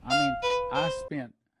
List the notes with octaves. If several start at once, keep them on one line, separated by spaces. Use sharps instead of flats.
F5
B4
C5